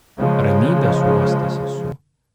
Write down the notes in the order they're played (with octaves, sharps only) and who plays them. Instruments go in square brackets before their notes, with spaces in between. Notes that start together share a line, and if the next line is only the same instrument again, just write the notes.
[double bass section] C#3 F3 G#3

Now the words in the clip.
ramybės uostas esu,